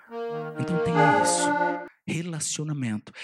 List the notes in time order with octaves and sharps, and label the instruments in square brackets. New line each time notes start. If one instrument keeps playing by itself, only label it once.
[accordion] A#3
D#3
D#3
A#3
D4 G#4
F3
D4
F3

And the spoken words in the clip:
Então tenha isso. Relacionamento.